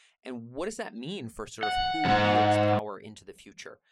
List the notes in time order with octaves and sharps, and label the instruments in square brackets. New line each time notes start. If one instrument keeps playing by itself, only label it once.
[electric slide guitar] F#5
[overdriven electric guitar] F2 G#2